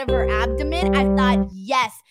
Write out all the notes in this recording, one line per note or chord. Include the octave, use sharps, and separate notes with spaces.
C2 G4 C5
G3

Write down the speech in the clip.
of her abdomen. I thought, yes,